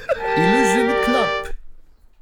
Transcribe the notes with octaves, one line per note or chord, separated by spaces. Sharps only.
G4 A#4 A5
D5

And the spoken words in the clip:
Illusion Club.